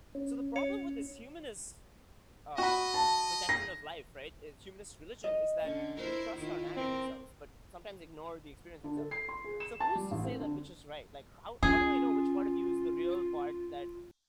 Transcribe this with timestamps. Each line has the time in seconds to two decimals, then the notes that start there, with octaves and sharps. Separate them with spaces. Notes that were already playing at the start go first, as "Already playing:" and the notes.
0.15 C#4
0.56 C#5 C#7
2.58 F#4 D#5 B5
2.94 A5
3.49 A#6
5.24 D#5
5.61 D3 C#4
5.97 E4 A#4 C5
6.37 D#3 E4 F4
6.77 C4 A#4
8.84 D3
8.97 A4
9.11 C7
9.29 C6
9.44 G#4
9.60 E7
9.80 A5
9.95 G3
10.11 A1
10.24 C4
10.39 D3
11.63 C#4 F4 G#4